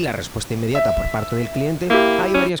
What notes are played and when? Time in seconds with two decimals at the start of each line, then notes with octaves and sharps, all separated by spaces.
0.75 E5
1.90 A#3 E4 G4
2.34 C#4